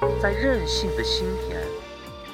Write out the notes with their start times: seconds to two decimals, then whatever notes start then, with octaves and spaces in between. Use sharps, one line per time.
0.02 B1 G#4 A4 B4 C#5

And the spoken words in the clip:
在任性的心田。